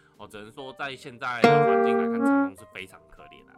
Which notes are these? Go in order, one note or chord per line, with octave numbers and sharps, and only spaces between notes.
D3 A#3
G4
C#4